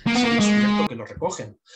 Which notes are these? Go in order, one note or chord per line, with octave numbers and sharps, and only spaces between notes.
A#3
B3
A#3
G#3